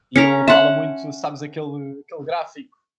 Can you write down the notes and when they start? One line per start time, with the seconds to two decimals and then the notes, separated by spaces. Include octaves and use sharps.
0.16 C#4 A#4 B6 C#7
0.48 E5 F#5 A5 C6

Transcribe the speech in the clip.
E ele fala muito, sabes, aquele, aquele gráfico